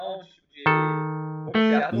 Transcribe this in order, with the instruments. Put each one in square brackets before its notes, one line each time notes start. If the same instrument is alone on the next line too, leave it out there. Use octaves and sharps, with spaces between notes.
[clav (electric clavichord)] D#3 A4
[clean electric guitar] A3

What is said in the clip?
mão, tipo de boxeador.